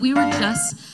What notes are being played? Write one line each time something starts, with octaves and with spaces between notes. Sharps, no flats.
G2 F5
G#1